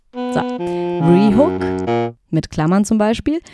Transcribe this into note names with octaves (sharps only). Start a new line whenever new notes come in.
B3
F3
C#3
F#2
F#2
A#2